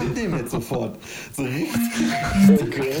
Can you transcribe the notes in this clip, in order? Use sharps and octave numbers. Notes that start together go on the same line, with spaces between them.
A#3
F5
G3